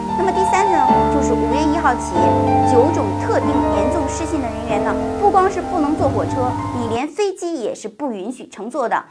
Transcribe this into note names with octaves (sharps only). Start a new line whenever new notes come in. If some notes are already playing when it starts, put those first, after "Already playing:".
Already playing: D#2 D#3 G3 A#3 A#5
A5
F5
A5
A#5
A5
G5
A5
D2 D3 A3 D4 A5
A#5
G2 D3 A3 C4 A5
G5
A5
A#5
D2 D3 A3 D4 C6
A#5
D#5
D5
F1 F2 D#3 A3 D#5
F5
G5
A1 G2 D3
A5
A#5
C6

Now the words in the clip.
那么第三呢，就是五月一号起，九种特定严重失信的人员呢，不光是不能坐火车，你连飞机也是不允许乘坐的。